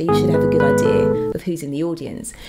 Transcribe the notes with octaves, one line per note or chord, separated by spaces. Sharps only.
A1 G#2 D#3 G#3 B3 G#4
B4
A1 G#2 D#3 G#3 B3 B4
A4
B2 A3 D#4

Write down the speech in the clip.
you should have a good idea of who's in the audience.